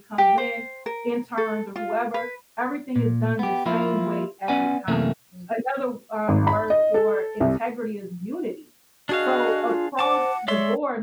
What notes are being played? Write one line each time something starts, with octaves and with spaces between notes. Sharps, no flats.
G4
C5
A#4
A4
F4
B4
A#2
B3 G4
F3 A#3 E4 F4
B3 C#4 B4 D5 F#5 G#5
F#2 C3 E3 A3 A#3 C#4
G#1
B5
D#5
A4
C2
D4 F#4 G#4 D#5 F5
F4
C5 F#5 A5 D6
G#3 C#5 D5 E5 C6